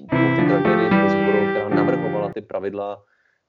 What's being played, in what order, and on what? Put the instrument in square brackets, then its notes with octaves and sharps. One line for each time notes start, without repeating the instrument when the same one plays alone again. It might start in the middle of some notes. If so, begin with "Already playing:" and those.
[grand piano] C3 E3 [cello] E4
[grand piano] D3 F3
[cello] G4
[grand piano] F3 A3
E3 G3
[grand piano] D3 F3 [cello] G4